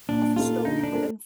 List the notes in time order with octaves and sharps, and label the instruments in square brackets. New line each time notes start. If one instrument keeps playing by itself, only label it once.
[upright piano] A#2 [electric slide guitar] D4
[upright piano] A3 D#4 G4 [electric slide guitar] F4
[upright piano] D3 [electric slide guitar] D#4
[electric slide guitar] D4
[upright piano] A3 C4 F4 A#4